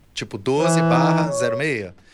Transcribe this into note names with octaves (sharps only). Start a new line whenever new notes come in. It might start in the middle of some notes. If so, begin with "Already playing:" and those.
E3 C5
D#4
C#5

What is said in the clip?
Tipo 12 barra 06.